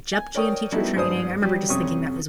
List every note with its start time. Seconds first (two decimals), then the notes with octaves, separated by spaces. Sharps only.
0.13 G#5
0.35 A#4 C#5 D5 G5 C#6 D#6
0.72 G3 A3 B3 D#4 E4 F#4
0.96 G#1 G2 C5 D#6
1.41 F#3 G3
1.68 F2 C3 C4 C#4 C#6 D#6